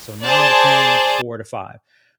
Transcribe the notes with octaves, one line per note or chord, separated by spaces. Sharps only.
G#4 C5 D5 A5